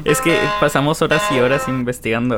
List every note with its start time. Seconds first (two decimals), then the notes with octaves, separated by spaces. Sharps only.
0.08 C4
0.29 G#3
1.11 G#3
1.22 G#3
1.31 F3
1.51 C4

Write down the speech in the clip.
Es que pasamos horas y horas investigando,